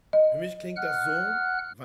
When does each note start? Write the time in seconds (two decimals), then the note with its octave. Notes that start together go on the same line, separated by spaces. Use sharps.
0.13 D#5
0.76 F#5 F6 F#6